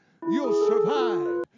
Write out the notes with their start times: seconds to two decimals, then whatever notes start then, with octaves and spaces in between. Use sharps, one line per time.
0.22 E4
0.44 G#4
0.61 A4
0.96 F4
1.26 B4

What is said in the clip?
you'll survive.